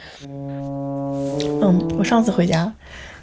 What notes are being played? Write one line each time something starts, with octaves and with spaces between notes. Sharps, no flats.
C#3
D3
E3
B3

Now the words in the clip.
嗯，我上次回家，